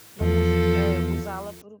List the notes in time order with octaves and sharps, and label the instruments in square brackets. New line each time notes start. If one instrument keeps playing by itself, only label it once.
[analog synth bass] E2 [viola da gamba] F3 A4